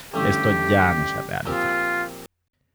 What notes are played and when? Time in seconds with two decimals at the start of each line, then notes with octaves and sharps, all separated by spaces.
0.14 A1 G2 D3 A3 G4
1.46 A#2 F3 C4 F4 G4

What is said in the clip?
esto ya no se realiza.